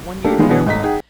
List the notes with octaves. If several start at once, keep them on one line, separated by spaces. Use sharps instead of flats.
A3 A#3 D4 G4 A4
D#3 E3 G#3 B3 C#4 F4
B2 D3 E3 B3
G#1 A3 D#5 A#5 B6
D#4 G#4 F#5 G5